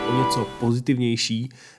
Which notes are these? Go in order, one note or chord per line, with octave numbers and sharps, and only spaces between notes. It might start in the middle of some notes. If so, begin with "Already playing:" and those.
Already playing: A2 G3 B3 D4 B4